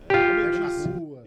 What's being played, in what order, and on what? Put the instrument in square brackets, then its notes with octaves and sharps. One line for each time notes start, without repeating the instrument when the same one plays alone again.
[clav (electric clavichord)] F4 G4